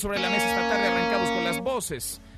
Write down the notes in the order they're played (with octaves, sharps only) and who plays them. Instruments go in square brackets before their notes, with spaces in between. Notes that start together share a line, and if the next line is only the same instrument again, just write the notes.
[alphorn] A#3 [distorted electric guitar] C#4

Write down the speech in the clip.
sobre la mesa esta tarde, arrancamos con las voces